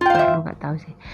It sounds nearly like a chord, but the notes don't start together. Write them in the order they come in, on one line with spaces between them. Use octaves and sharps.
F4 G5 F5 C5 E5